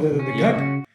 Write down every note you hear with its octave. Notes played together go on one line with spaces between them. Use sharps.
C3
C#4
C#3
F#4
C#3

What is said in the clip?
Да, да, да, да. Я... Как,